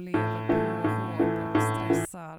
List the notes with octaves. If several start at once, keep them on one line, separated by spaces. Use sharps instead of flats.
A2
E3 A3
A2
E3 A3
A2
E3